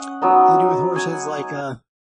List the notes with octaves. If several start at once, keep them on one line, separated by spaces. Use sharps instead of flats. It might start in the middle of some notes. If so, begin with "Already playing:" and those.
Already playing: C#4 D#5 F#5
F#3 B3 D#4
G#5
F#5